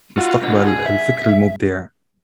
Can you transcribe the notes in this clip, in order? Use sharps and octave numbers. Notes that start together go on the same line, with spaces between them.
F4 F#4
G#2 D3
G#4
E5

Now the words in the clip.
مستقبل الفكر المبدع